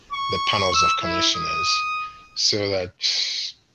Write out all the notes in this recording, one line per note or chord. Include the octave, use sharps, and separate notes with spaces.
C#6
E6
E4
D#6